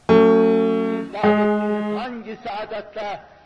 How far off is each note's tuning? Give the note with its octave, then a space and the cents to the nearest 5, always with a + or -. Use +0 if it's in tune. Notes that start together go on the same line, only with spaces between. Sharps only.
F#3 +0 A3 +35 C#4 +0
G#3 +20 G#4 +0